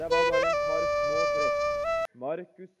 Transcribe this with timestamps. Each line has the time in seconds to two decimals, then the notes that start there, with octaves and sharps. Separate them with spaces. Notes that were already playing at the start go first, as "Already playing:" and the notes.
0.10 B4
0.32 C5
0.43 E5
0.53 D5
1.84 E5